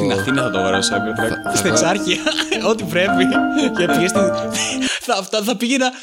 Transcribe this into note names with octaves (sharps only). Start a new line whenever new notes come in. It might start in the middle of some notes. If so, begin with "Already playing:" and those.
G6
F6
D#4 D#5 D#6
F5 F6
A#3
G5 G6
A2 F5 F6
D#4 G5 G6
G3 F5 F6
F6
D#4 D#5 D#6
D#4
D#4
A3
A2
C4 F5 F6
D#4 F5 F6
A3
G6
A3 F5 F6
A2 D5 D6
A3
C4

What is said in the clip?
Στην Αθήνα θα το αγοράσω Cybertruck. θα Στα αγο- εξάρχεια. Ό,τι πρέπει. Για να πηγαίνεις στη. θα, θα, θα πήγαινα.